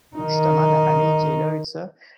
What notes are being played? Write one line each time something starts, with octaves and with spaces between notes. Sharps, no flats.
D#3 D#4